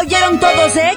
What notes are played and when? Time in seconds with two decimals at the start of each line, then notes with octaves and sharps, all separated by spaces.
0.12 D#5 F#5
0.43 C#4 G#4 D#5 F#5